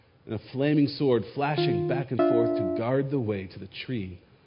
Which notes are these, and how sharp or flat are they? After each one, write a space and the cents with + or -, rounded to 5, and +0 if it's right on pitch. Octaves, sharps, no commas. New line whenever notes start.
D#3 +0 F4 +0
D4 +0 F4 +0 E5 -15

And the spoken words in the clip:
and a flaming sword flashing back and forth to guard the way to the tree